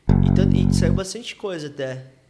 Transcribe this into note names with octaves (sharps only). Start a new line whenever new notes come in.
F#1